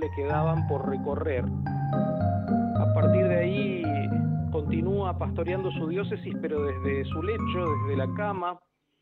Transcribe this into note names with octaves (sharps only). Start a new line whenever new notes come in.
F2 A#5
C3 D#3 G#5
G2 G5
G3 C4
F2
C#3 G3
C#3 G5
F3 G#3 C4 D#5
G2 F5
G3 A#3 F5
G#2 D#5
F3 G#3 C4 D#5
C#3
G#3 C4
G#2 F5
D#3 A#3
F2
C#3 G3 A#3
F2
C3 G3
C#3 G#5
F3 C4
A#2
G3 C4
F2 C#6
C#3 G3 C4
F2 D#6
C#3 G3 A#3 C#6
G#2 C6
F3 C4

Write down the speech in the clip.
le quedaban por recorrer. A partir de ahí continúa pastoreando su diócesis, pero desde su lecho, desde la cama,